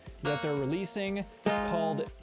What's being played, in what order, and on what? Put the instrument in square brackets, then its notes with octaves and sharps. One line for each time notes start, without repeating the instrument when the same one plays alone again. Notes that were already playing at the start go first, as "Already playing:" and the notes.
[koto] A#3 C#5 F#5
[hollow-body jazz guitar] G#3 [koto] D#4 F4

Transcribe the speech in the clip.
that they're releasing called